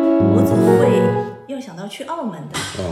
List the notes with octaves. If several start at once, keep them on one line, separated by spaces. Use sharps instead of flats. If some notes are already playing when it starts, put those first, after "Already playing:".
Already playing: C#4 E4
G#2 F#3
A#2 F#3 E4 G#4
F#4 A#4
A#2 F#3 G#4 B4